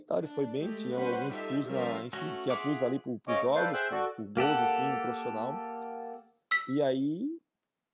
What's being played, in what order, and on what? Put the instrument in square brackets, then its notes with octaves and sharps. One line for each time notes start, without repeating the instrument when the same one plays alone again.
[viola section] D4
G#3 A3 G4
G3 A#3 C#4 B4 C5 F#5
D#4 F4 G4 A4 E5
F3 G3 C#4 F4 A#4 E5
[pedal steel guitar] A3 C#4 F#4
F4 G#4 E5 F#5 D6
[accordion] G#2 C#3 C#4 C#5 D#5 D6
A3
A4 B4 C5 D5 F5 G5
G#4 C5 E5 G5 E6 F#6
F#4 A4 D5
[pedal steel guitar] A#3 G4 A4 F#5
[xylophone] E6 B6